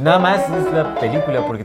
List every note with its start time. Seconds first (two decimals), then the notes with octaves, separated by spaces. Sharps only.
0.07 C#5
0.20 C4
0.36 C#4
0.53 F#4
0.66 E4
0.85 G#3
0.96 F5
1.15 D5
1.37 D4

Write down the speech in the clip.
nada más es la película, porque